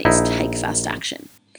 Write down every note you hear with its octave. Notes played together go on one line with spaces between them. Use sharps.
A#1 D#4 E4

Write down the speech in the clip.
is take fast action.